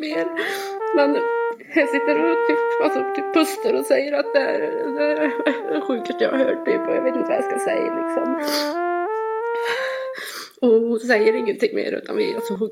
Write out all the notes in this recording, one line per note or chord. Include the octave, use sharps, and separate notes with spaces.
E4
G4
A4
A#4
A#4
G4
A4
A#4
A#4
G4
F4
E4
E4
G4
E4
D4
F4
A4
A#4
C5
A4
A#4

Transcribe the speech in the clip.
mer. Men jag sitter och typ, alltså, typ pustar och säger att det är, det det sjukaste jag har hört typ och jag vet inte vad jag ska säga liksom. Och hon säger ingenting mer utan vi, alltså hon